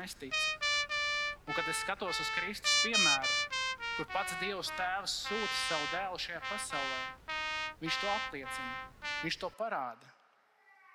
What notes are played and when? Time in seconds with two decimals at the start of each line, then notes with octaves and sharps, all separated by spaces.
0.32 D#5
0.62 D5
0.90 D5
1.49 A4
2.06 A4
2.65 D5
2.94 D#5
3.23 D5
3.52 C5
3.81 A#4
4.09 F#4
4.67 D#4
5.26 C4
6.42 C4
6.71 C4
7.29 D#4
7.87 C4
8.45 C4
9.03 D4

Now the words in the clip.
es ticu. Un kad es skatos uz Kristus piemēru, kur pats Dievs Tēvs sūta savu dēlu šajā pasaulē, viņš to apliecina, viņš to parāda.